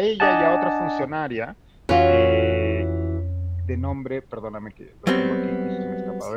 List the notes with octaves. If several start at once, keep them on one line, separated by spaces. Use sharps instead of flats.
D4 D5 D#5 F#5 G#5 A5
F2 E3 C#4 F4 F#4
F#3 G3 B3 C4